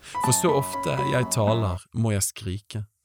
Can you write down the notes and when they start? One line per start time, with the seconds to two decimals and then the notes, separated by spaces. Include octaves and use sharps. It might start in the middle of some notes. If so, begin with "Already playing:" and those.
0.15 B5
0.24 F#2 A5
0.48 F#2 B5
0.73 C#4 B5
0.97 F#3 B5
1.23 F#2
1.47 F#2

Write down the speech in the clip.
For så ofte jeg taler, må jeg skrike.